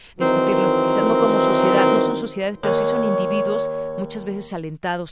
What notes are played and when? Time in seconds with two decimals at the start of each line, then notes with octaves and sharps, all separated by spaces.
0.19 D#3 E3 F#3 C4 D#4 A#4
2.64 D#2 C#5 G#5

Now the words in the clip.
discutirlo quizás no como sociedad no son sociedades pero sí son individuos muchas veces alentados